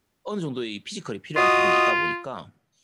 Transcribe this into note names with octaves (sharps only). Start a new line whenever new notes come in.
F4 F#4 D#5 D#6